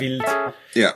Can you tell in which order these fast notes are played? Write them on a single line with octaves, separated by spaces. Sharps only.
A4 E5 C#4 G#4